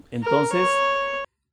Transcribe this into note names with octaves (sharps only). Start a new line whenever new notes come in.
A#4
C#5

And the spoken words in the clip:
Entonces,